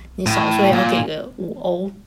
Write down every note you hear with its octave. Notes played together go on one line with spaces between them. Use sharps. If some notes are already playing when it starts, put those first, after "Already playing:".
A2
A#2